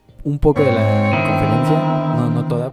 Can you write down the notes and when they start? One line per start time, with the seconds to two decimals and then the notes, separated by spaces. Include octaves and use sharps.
0.56 G#2 C4 C#5
1.13 D3 D#3 B3 E4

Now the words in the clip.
un poco de la conferencia. No, no toda,